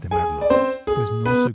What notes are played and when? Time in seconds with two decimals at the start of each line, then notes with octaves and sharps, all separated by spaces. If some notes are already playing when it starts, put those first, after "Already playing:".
0.11 G#4 G#5
0.41 D5
0.50 C4 C5
0.87 G#4
1.26 B3 B4